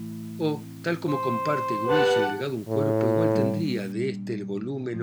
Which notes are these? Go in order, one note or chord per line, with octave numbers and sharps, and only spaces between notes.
C5
G4 B4 F#5 A5
A2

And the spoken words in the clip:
o, tal como comparte grueso y delgado un cuerpo, igual tendría de éste el volumen